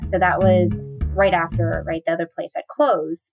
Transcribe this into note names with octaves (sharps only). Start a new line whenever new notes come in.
E2 D#3
G#2 F3
C#3
D2
F#2 A2
D2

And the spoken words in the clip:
So that was right after, right, the other place had closed.